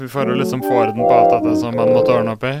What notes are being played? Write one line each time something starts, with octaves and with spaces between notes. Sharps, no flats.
F#3 A3
D4 G4 G5
F3 D#4 G4 B4 C#5 F5
F#2 D#4
F2 G#2 D#3 A4 C5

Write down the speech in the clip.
For å liksom få orden på alt dette som han måtte ordne opp i?